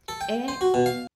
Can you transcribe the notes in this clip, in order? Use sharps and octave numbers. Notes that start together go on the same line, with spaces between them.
A4
G5
C5
F#4
B2
F5